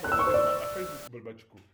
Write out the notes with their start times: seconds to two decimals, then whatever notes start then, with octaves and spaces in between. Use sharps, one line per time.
0.04 F#6
0.12 E6
0.19 C#6
0.27 C5
0.34 D5